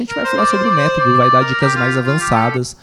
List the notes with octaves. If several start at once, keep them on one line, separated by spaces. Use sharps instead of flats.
A#4
C5
D5
C5
D5
C5
D5
D5
A#4
G4
F4
F4
G4
A4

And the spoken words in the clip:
a gente vai falar sobre o método, vai dar dicas mais avançadas